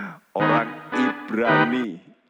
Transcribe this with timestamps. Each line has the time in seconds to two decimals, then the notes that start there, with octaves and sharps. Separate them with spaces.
0.40 D#3 B3 D#4 G#4
0.92 B3 D4 G#4
1.45 D#3 B3 D#4 G4 B4